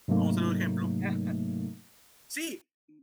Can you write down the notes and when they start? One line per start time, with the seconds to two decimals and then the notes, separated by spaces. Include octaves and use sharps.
0.08 G#2 C3 F#3 A3 A#3 D#4